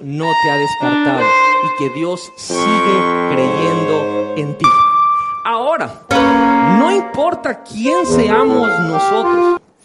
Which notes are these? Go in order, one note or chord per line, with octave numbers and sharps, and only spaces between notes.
A#5
D4
C5
F2 G5 C#6
G#2 C5 C#5
D6
A#3 C#4 B4
C5
E2
A4
A2
F5
G4
F4